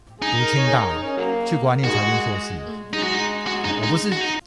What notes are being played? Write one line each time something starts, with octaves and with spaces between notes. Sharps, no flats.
D#4 G#4
A#4
C#5
G#4
A#4
D#4
C#4
C#3 F#3 A#3
D#3 G#3 F#4
G#3 D#4
F#4
D#4
F#4
D#4
D#4
F#4
D#4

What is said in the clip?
读清大，去国外念财经硕士。嗯哼，好，我不是